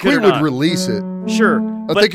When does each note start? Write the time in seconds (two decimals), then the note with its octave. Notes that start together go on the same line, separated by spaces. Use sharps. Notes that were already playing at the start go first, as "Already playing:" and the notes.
0.14 D#3
0.68 F#3
1.23 A3